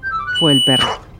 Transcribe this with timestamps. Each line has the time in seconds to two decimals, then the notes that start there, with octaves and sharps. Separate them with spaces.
0.03 G6
0.11 E6
0.19 D6
0.27 F#6
0.34 F#7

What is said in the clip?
Fue el perro,